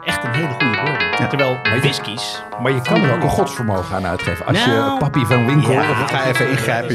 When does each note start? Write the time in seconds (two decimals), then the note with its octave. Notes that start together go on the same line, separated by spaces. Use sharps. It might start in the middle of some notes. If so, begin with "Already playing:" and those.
Already playing: E3
0.09 G2 D4
0.26 A3
0.34 F#4
0.43 G2
0.60 E3 G#4
0.74 G2 F#4
0.87 G4
0.95 A3
1.00 G#4
1.13 G#2 A#4
1.30 F3
1.39 A4
1.48 G#2
1.65 A3 G#4
1.83 G#2
2.00 F3
2.17 G#2
2.35 A3
2.52 G#2
2.69 F3
2.85 G#2 B4
2.96 A#4
3.04 A3
3.22 F2
3.39 C#3
3.57 G#3
3.74 E3
3.91 F2
4.09 C#3
4.19 A#4
4.26 G#3 A4
4.44 E3
4.62 F2
4.78 C#3
4.96 G#3
5.14 E3
5.31 A#2 G#4
5.48 F#3
5.66 A#2
5.83 A3 G4
6.01 A#2
6.10 F#4
6.19 F#3
6.35 A#2 E4
6.52 A3